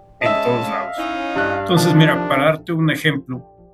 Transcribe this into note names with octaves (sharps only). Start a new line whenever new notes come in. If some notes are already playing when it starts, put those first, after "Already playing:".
G#3 C#4 D#5 E5 A5
F5
C#4 D#4 E4
G2 F#6
C3 D#3 F3 D4